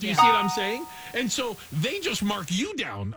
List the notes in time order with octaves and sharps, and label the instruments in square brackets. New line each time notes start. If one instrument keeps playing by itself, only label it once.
[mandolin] F#5 A#5 D#6 F#6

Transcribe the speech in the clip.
Do you Yeah. see what I'm saying? And so they just mark you down.